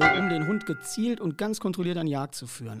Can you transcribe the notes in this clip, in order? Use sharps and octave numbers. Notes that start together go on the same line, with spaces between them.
G4 F#5 F6 B6 C7